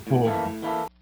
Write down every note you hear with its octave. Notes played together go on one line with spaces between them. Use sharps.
A2
E3 A#3 E4 A4
A2
E3 A#3 E4 A4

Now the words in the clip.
povo.